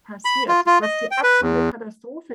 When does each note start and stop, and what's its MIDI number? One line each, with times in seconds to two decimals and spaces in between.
0.25 0.44 83
0.48 0.61 65
0.66 0.79 65
0.82 1.07 75
1.11 1.20 79
1.23 1.41 71
1.41 1.69 40